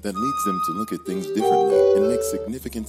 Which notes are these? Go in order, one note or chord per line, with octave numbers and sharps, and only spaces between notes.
D#6
G4
G4 A#4 F#5 G5
G4 B4 C#5
A4 C#5